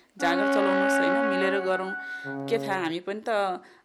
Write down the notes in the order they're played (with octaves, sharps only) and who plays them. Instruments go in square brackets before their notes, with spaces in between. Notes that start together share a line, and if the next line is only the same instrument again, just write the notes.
[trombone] C#4 [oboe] F#5
[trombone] C#3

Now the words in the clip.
जाँगर चलाउनुहोस् होइन मिलेर गरौँ। के थाहा हामी पनि त